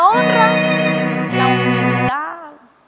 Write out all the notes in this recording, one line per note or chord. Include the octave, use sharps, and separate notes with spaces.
D#3 F#3 B3 D#5
B2 F#3 B3 F#4